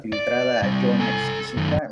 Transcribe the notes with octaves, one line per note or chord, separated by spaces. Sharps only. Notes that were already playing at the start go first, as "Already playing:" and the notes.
D5
C3 G3
A4 G#5
F#2 D#3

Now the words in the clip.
filtrada a Jonah exquisita,